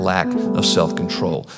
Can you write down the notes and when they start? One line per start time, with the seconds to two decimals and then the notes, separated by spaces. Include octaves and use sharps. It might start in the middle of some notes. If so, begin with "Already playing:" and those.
0.23 B3
0.35 A3
0.45 G3
0.57 G3
1.16 B3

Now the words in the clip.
lack of self control.